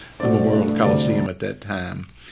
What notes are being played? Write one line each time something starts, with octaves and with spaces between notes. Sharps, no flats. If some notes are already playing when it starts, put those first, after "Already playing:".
B2 A3 C4 D5
G2 E3 A3 D4
D2 C3 G3 C4 D5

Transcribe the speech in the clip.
the Memorial Coliseum at that time.